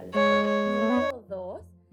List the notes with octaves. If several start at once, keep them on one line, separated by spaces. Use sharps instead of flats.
G#3 C#5
C#5
A3
B3